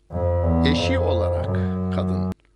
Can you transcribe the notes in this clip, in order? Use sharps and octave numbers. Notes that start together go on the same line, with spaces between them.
F2
E2
F2
F#2